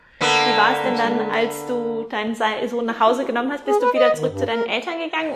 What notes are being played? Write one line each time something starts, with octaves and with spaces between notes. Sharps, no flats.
D3 A#3 B3
G#4
B4
D#5
D#3
G2
A#4